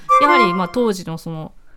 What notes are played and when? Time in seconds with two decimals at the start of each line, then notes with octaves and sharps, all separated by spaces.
0.09 C5 D6
0.20 D6
0.26 F4 C6